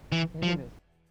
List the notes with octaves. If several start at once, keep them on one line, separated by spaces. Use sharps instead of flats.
E3
F3